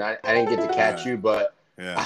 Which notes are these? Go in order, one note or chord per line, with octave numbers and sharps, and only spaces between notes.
C5
G5
A4
E4
F#4